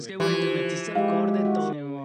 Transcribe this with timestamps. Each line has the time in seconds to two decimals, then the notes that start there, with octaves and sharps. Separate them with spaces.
0.20 E3 F3 G4
0.95 G#3 E4 G4 F5
1.45 F#4